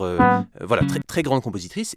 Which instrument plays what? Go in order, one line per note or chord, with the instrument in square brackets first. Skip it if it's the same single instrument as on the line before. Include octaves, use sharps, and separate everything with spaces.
[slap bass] G#2 F#3 A#3 C#4 [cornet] B3
[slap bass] C#3 F#3 C#4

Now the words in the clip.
Euh, voilà, très, très grande compositrice.